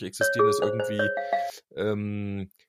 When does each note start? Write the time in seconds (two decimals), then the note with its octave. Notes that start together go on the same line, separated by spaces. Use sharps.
0.21 C#5
0.39 G#4
0.62 C5
0.80 C5
0.99 C#5
1.17 F5
1.33 F5